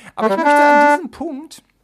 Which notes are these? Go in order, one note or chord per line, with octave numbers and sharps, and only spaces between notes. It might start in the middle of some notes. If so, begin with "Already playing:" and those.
A3
G3
E4
D4